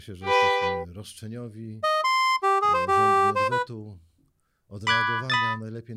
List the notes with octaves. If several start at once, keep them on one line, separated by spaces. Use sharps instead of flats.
G4 B4
D#5
C6
G4
G#4
C5
G4
C5
B4
B5 D6 F#6 G#6
B5 D#6 A6